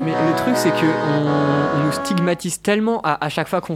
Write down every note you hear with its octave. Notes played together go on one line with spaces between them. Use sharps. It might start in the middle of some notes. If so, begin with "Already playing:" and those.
Already playing: B2 F#3 B3
D#4
F#4
E4
B2 G#3 B3 D#4
F#2 E3 G#3 B3 C#4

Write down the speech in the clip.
Mais le truc, c'est que on, on nous stigmatise tellement à, à chaque fois qu'on